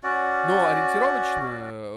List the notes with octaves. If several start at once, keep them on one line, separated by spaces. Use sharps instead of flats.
C#4 F#4 D5